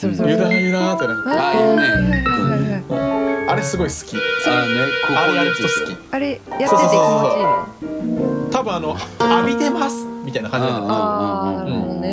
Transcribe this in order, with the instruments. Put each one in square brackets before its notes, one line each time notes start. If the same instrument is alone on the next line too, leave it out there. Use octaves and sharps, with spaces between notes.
[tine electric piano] A3
C7
E4
F6
A#5
A3
G6
B1
A#6
E6
C#3
[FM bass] C#4 [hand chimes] E5
[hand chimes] G#4 A4 A5
G#6 C#7
[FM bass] C#3
D#2
[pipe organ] A#4 B4
[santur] G5 A#5
C#4 B4 D#5
C6 D#6
A5 A#5
D5
B4 F5
[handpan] D#4
F3 G3 A#3 B3 D#4 E4
D3 C4 D4 F#4 A#4 C5
[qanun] A#3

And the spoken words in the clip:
ゆらゆらってなんかこう。ああいうね。あれすごい好き。ああねこうあれやる人好き。あれやってて気持ちいいの？多分あの浴びてますみたいな感じなんだなん、ね。